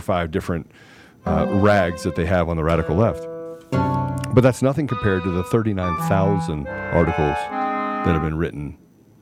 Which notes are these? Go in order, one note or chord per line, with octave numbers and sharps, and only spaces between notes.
F3 G3 A#3 C5 F#5
E3
C2 F#2 C3 C#4 D4 C#5
B4 D#6
D#2 G#2 F3 A5 D6
E3
C2 G2 D3 G3 C5
A4 C5 D5 F#5 G#5
G#3 C4 D4 G#4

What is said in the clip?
five different uh, rags that they have on the radical left. But that's nothing compared to the 39,000 articles that have been written